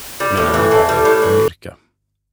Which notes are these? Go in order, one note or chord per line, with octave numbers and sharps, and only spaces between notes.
G3
A2
E3
A2
G3
A2
E3